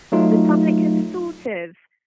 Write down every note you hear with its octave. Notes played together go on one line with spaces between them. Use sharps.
F#3 A3 D#4 F4